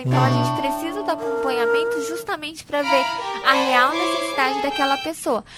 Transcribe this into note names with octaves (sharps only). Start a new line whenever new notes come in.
A2 D4
A#4
E4 F5 A#5 B5 F6 D7
G4 A#4
C5 D5 F#5 G#5 A5 B5
E4 C5 C#5 D6 G#6 C7
G#4 A4
G5 E6 G6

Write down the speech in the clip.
Então a Uhum. gente precisa do acompanhamento justamente para ver a real necessidade daquela pessoa.